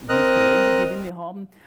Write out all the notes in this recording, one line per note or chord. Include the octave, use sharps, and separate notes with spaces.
C4 A#4 D#5 D#6 F6 F#6